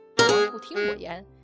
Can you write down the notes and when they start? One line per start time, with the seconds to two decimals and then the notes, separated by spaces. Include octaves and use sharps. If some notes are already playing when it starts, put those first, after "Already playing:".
0.18 A#3 A#4
0.29 G#3 G#4
0.76 G#3